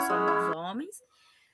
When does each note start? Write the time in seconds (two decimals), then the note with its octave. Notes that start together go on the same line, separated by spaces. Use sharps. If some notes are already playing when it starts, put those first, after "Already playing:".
Already playing: C#4 E4 C#5 F#5
0.10 G#3
0.28 E4